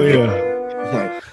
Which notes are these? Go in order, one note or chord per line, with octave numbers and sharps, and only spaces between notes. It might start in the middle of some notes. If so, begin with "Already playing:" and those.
Already playing: D#4
D4 A#4
F4 B4
B3
B3
D4
F4